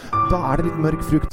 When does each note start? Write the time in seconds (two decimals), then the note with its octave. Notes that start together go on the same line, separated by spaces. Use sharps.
0.12 A2 D6
0.60 E3 G3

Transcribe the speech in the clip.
Da er det litt mørk frukt,